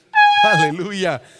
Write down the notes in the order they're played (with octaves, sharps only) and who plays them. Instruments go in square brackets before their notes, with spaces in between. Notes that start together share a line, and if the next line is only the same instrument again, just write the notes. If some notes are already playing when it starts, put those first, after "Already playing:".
[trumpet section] G#5